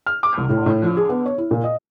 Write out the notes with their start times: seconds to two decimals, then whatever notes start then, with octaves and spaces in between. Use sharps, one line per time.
0.06 F6
0.23 D6
0.38 C2
0.49 A2
0.66 A2
0.82 F3
0.97 G#4
1.09 B3
1.26 C#5
1.38 E4
1.51 A#2
1.64 D#5